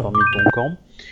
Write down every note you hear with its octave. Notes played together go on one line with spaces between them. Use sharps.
D6
G6
D#7
F7
G6